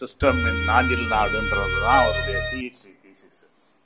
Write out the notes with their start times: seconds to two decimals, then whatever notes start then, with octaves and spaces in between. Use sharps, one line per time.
0.22 E2 C#4 A#4
1.13 D#1
1.89 D#5 A#6